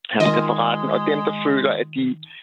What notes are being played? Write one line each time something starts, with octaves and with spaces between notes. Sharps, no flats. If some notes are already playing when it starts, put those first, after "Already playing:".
D#3 G#3 F4 D#5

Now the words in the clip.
retten. og dem, der føler, at de,